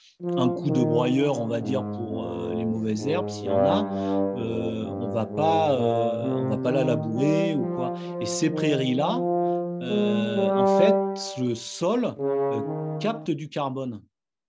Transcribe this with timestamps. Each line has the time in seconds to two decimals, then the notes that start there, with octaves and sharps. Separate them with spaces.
0.22 F3
0.68 D#3
1.14 C#3
1.60 G#2
2.06 F2
2.98 G#2
3.44 G2
3.90 G2
4.36 F2
4.81 G2
5.28 G#2
5.74 A#2
6.20 C3
6.66 D#3
7.12 G3
7.58 F3
8.04 F3
8.50 D#3
8.96 F3
9.88 G#3
10.34 G3
12.18 C#3
12.64 D#3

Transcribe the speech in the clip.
un coup de broyeur, on va dire, pour les mauvaises herbes, s'il y en a, on on va pas la labourer ou quoi. Et ces prairies-là, en fait, le sol euh, capte du carbone.